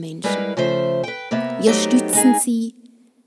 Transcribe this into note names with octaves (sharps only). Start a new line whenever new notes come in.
G3 G#3 E4 A#4 B4 F5
C#3 F3 A3 C5 E5
B4 G5
C3 A#3 B3 A#4 E5
F#3 A3 B3 C4 D#4 G4
G#3 D#4 G#4